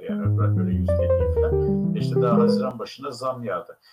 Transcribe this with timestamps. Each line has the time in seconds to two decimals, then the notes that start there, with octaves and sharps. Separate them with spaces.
0.09 G#3
0.25 G#2
0.40 G#2
0.56 F#3
0.72 F2
0.88 F2 D5
0.99 C5
1.04 F2
1.10 C5
1.20 D#2 B4
1.36 D#2 A#4
1.52 D3 G4
1.68 G3
1.84 E3
2.00 C3
2.16 E3 G4
2.32 G#3
2.37 A#4
2.48 B4